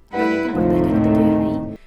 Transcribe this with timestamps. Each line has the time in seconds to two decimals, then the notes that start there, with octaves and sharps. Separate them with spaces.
0.13 G2 E4 B4 F#5
0.54 G#1 D2 A2 C3 F3 A3 D#4
0.91 D#3